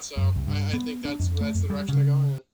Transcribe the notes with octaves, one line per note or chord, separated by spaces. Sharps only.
F#2
C2
G2
B3
D4
F2
A3
F2
G3
C#3